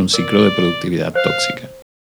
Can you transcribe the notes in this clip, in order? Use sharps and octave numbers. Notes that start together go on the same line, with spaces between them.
A#4 D5
C5 F5